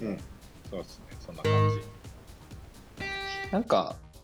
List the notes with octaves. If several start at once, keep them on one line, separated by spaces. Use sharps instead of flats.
G#2 D#3
G4